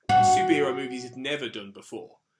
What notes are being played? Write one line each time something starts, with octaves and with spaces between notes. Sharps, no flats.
F#4